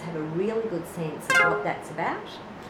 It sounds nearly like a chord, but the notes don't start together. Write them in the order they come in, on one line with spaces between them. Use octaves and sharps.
C5 F5 G#4